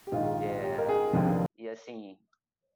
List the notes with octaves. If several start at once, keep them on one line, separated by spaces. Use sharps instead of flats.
G4
A#1 G#2 D#3 F4
G4
A#4
G#4
F1 D#2 D3 F3